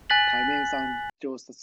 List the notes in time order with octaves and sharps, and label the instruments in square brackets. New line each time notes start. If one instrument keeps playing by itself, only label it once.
[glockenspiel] G#5 F#6 A6 B6 F#7